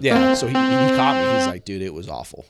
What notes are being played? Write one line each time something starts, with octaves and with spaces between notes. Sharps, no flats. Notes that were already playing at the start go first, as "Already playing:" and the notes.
A#3
C4
C4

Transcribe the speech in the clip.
Yeah, so he, he caught me. He's like, dude, it was awful.